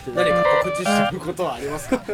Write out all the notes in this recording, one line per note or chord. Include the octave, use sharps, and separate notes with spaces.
D5
F3
B4 C5 A#5
D5
G#3 D5 F5 G5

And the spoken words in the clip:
何か告知してることはありますか？